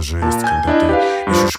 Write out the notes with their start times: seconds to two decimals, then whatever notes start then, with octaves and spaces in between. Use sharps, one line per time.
0.22 A#2 A5
0.44 G#5 G6
0.67 D4 E4 D#5
0.89 G4 B4 F5
1.27 G2 F3